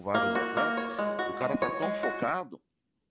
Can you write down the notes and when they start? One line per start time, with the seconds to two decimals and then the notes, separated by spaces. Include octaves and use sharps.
0.14 A#3
0.35 F#4
0.57 A#3
0.77 C#5
0.99 G#3
1.19 F#4
1.41 G#3
1.62 C#5
1.82 G#3
2.03 F#4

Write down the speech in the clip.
vários atletas, o cara tá tão focado